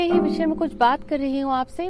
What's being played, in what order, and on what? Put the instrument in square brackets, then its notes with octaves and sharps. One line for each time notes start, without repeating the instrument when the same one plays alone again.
[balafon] G3 G#3 A#3 D#4 F4 G4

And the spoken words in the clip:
ही विषय में कुछ बात कर रही हूँ आपसे,